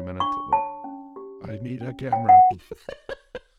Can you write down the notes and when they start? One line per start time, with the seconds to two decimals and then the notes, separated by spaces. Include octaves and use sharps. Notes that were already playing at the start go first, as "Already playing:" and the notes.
Already playing: C#5
0.20 D4 C#6
0.52 C#5 A5
0.84 C#4
1.16 G4
1.48 C#5
1.81 C#4
2.12 C#5 G5
2.29 F#5